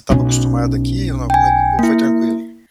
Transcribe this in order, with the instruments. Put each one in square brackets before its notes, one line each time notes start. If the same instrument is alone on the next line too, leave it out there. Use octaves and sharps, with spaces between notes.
[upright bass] B1 C#4
[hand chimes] G5 G#5
A#3 E4